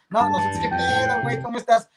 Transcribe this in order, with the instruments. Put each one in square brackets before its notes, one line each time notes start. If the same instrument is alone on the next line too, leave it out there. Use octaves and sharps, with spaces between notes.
[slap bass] G2 [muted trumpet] A5
[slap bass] G2
E2
[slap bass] F2 [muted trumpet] G5
[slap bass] A2
C3